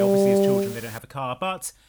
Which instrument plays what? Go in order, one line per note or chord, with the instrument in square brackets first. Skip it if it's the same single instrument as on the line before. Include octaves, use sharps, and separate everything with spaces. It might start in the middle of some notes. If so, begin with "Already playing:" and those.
Already playing: [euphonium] G3